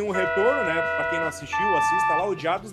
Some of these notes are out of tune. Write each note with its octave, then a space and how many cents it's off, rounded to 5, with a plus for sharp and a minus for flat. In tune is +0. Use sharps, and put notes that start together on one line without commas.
B4 -30 E5 +0
A5 +0 D6 +0